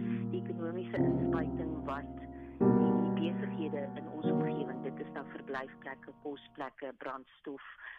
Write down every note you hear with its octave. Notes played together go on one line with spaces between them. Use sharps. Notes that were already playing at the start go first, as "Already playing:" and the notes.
Already playing: A#2 G3
C#2 C3 F3
B2 G3 A#3
D#3 F#3 A#3